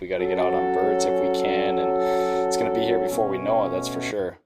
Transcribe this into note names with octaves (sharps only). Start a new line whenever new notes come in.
F#3 C#4 F#4 A4
B2 A3 C#4